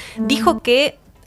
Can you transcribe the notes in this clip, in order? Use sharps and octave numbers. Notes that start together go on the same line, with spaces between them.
A3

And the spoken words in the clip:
dijo que